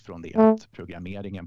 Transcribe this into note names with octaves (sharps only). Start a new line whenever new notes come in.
A3